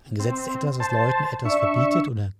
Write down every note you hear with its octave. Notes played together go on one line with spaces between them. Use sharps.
C4
C5 A5
D4 E5 C#6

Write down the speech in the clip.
Ein Gesetz ist etwas, was Leuten etwas verbietet oder